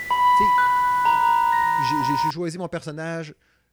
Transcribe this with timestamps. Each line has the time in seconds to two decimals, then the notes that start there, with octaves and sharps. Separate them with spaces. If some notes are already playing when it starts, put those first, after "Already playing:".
Already playing: B6
0.11 B5
0.58 F#6
1.05 A#5
1.52 A#6
2.00 A#5